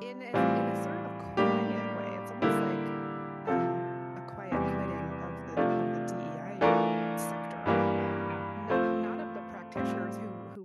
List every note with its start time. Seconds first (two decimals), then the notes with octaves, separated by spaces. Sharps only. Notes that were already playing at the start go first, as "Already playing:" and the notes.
Already playing: G3 D4
0.33 A2 E3 G3 C4 F4
1.37 A2 G3 A#3 D4 G4
2.42 D3 G3 A#3 E4 G4
3.47 C3 F3 C4 F4 A4
4.52 E2 C3 E3 G3
5.57 C3 F3 A3 D4 F4
6.61 E3 A3 D4 F4 A#4
7.66 G2 E3 G3 A#3
8.70 F3 A3 C4 F4 C5
9.75 A2 G3 C4 F4